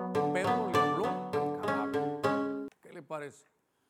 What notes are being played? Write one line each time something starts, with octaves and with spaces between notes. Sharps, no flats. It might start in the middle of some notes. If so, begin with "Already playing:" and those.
Already playing: F#3 B3
D3
F#3 B3
D3 D5
F#3 B3
D3
G#3 C#4
D3
G#3 C#4